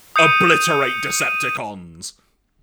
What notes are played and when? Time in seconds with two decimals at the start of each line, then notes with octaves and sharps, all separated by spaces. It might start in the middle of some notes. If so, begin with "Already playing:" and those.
0.16 D#6 G6 C#7 D#7
1.21 D#7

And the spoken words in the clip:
obliterate Decepticons."